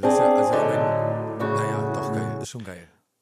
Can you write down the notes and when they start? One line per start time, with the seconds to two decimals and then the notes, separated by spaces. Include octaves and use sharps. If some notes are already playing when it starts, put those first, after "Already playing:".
0.03 C4 D4 G#4
0.53 A2 D3 F#3 D#4
1.40 E2 C#3 F#4